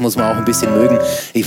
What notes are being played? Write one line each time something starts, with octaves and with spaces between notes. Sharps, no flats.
F2 C3 E4
G3 C#5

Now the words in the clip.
muss man auch ein bisschen mögen. Ich